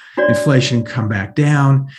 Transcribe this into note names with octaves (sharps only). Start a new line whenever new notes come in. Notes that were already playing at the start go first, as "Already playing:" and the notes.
D4 F#4 C#5 D5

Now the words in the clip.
inflation come back down.